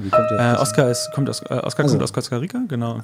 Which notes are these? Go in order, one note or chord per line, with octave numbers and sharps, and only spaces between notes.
D#5 E6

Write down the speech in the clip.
Wie kommt der Äh, Oscar, ist, kommt aus, äh, Oscar Also. kommt aus Costa Rica, genau.